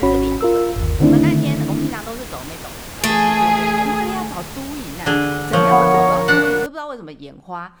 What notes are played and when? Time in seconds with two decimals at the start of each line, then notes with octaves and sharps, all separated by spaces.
0.02 G#1 C#4 F#4 C#5 B5
0.41 F4 A#4 E6
0.76 G1 D#2
1.00 D3 D#3 A3 C4 D4 E4
3.04 A3 G#4
5.06 D3 G#4
5.53 F3 A#3 C#5
5.71 B3
5.94 A#4
6.28 D4 F#5